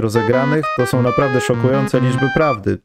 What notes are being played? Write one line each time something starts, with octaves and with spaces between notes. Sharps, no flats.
A4
B3
D#5
G4
A#2
D5
G#4
A#2
G#3
C3
G5
D6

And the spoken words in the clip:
rozegranych, to są naprawdę szokujące liczby prawdy.